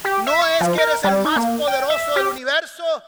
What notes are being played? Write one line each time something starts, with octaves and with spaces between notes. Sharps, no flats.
G4
E5
C#6
F3
A#4
G3
D#4
A#3
G5
E5
G4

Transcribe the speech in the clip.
No es que eres el más poderoso del universo,